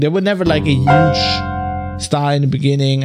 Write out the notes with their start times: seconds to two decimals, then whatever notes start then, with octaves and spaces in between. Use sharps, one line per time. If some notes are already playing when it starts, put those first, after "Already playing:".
0.46 F1 G2
0.87 C5 F5 F#5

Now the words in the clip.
They were never like a huge star in the beginning.